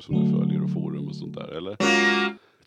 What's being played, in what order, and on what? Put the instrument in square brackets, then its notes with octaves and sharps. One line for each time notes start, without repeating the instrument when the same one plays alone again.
[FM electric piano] D3 F#3 A3
[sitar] F#3 A#3 [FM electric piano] G#3 C#4 F4